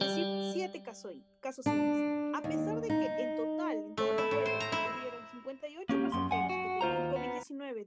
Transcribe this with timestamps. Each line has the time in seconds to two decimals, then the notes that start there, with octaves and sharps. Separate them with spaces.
0.01 G3
1.66 D4
2.44 D#2
2.90 D#4
3.97 A3
4.18 E4
4.31 A2
4.46 C5
4.60 A#5
4.72 E4
5.89 A#3 C#4 G4
6.12 F#2 C6
6.31 F#2 F#5 G#5
6.50 F#4
6.81 D#2 F4 C5 A#5
7.16 B3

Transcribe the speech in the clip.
decir, siete casos, casos índices. A pesar de que en total, en todos los vuelos, hubieron 58 pasajeros que tenían COVID-19